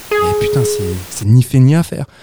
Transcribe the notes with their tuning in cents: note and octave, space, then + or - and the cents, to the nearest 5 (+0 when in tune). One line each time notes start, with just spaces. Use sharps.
G#4 +15